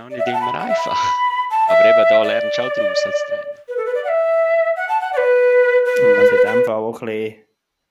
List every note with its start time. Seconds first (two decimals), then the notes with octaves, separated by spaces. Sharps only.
0.11 D5
0.19 E5
0.26 F#5
0.34 A5
0.41 B5
0.59 F#5
0.69 E5
0.78 B5
1.50 A5
1.68 E5
2.23 D5
3.68 B4
3.77 A4
3.86 B4
3.95 D5
4.04 F#5
4.08 E5
4.76 F#5
4.89 A5
5.01 F#5
5.13 D5
5.17 B4
5.85 B4
6.46 B4